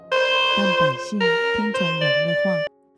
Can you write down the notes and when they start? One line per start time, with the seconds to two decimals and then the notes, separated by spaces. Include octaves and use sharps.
0.12 C5
1.21 A#4
1.74 C5
2.02 D5
2.28 D5